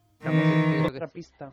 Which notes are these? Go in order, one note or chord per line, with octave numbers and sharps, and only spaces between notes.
D#3 E3